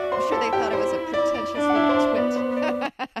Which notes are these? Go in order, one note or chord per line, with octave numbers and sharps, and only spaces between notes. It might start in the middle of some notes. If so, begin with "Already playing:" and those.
Already playing: F#4 D5 E5 D6
C5 C6
E4 A4 A5
G4 G5
C5
D5
D5
D4 D5
F#5
E4 E5
C5
D5
B3 D5
C5
D5